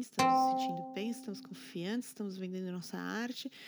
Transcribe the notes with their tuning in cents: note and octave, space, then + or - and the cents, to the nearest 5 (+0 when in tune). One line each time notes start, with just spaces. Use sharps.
C4 +0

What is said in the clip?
estamos nos sentindo bem, estamos confiantes, estamos vendendo nossa arte,